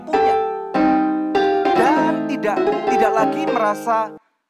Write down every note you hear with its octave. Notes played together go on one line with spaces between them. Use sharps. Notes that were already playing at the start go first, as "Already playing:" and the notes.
Already playing: F3 G#3 B3
G4 A4
G3 C4 D#4
F4 G4
F4 G4
E4 F#4
D#4 F4
E3 A3 C4 D#4
E4 F#4
G#4
F4 G4
G4 A4
D#3 G#3 C#4
A#4 C5